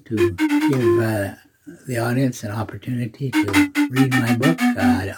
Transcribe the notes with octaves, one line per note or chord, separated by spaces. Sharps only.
F4
D#4
D4
D#4
F4
D#4
D4
D4
C4
C4
B3
C4
B3
B3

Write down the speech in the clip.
to give uh, the audience an opportunity to read my book uh,